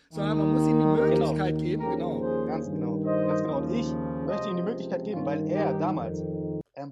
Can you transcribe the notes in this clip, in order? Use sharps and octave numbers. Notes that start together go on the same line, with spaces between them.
D#2 D#3
D#2 D#3 G4 A#4
D#2 C#3 F3 G4 A#4
G#4 C5
G2 D#3
C5 D#5
D#2 C#3 F3
C#2 C3 F3 C5 D#5
G2 D#3 C#4 F4
D#4 G4
F2 D#3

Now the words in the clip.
sondern man muss ihm die Möglichkeit genau. geben, genau. Ganz genau, ganz genau. Und ich möchte ihm die Möglichkeit geben, weil er damals ähm,